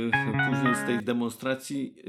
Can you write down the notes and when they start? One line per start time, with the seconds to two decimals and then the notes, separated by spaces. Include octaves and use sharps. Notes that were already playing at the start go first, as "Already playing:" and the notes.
0.13 C#3 G#5
0.34 C#3
0.39 F#5
0.52 C#4
0.66 D#5
0.73 G#3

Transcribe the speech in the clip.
e, później z tej demonstracji,